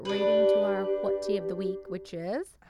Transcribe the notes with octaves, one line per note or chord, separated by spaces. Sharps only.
D4 G4 B4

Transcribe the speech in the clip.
reading to our what tea of the week, which is